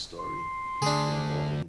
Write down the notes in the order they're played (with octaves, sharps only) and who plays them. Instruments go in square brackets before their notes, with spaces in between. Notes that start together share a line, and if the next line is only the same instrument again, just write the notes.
[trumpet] C6
[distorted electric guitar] D2 [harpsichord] D4 G#4